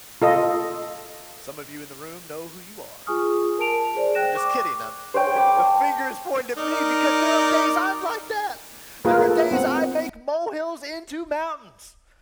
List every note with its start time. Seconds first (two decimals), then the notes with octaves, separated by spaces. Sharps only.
0.22 F4 A4 D#5
3.07 F4 G#4 G#5 C#6 D#6 F6
3.58 A#4 G#5 A5 D7 F7
3.95 G#4 C5 D5
4.15 G5 F#6 A#6 E7
4.35 C#6 D6 F#6
5.14 C5 C#5 G5 G#5
5.35 G5 B5 D6
5.57 A5
6.58 D#4 A#4 D5
9.05 A#3 F4 G#4 A#4 B4
9.29 A4
9.51 B3 C4 F#5